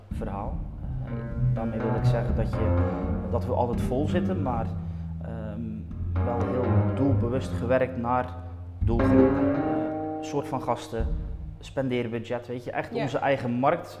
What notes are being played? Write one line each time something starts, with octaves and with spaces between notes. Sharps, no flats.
D3
D3
C3
A#2
B2
A#2
B2
B2
A#2
E2
F2
F#2
F2
F#2
G2
F#2
E2
F2
F#2
G2
G#2
G2
F#2
F2
G2
C3
C#3
D3
D#3
D#3